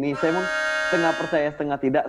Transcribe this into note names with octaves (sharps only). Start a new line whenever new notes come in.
C#4 D#4 F6